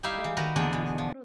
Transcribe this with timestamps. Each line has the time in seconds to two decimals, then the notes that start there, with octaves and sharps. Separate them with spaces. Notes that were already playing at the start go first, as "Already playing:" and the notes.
0.03 G3 D#4 E4 G4 E5 F5
0.24 E3
0.37 D#3 F#4 A#4 B4
0.56 E2 D3 E3 D4 G#4
0.73 B2
0.98 F3